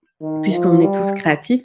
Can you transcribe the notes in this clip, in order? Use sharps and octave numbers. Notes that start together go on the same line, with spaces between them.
D#3
F3
G3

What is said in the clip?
puisqu'on est tous créatifs.